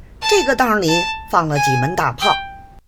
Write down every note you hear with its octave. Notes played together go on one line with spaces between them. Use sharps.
A5
A5
G#5
G5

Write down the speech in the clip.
这个当里放了几门大炮，